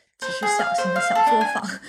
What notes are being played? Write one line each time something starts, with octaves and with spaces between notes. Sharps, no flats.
C5
G#4
F5
C5
F5
A4
D4
G#5